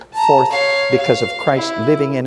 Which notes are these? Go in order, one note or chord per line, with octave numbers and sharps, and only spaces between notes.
A5 A#5
C#5 F5
F5
E4